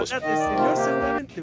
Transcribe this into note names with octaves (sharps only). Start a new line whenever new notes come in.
D#3 D#5
D5
C3
F4
A#3 G4